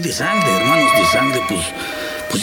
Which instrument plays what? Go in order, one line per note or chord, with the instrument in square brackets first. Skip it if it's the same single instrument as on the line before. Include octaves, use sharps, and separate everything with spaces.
[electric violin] E5 C#6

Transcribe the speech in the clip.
de sangre, hermanos de sangre, pues, pues